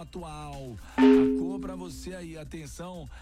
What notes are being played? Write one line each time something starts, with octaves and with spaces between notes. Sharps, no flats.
C4 G#4